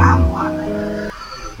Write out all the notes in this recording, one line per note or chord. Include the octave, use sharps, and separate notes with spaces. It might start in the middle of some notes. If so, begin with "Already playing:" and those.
Already playing: E3 B3
F#2
D#4
G#3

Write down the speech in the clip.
Assalamualaikum.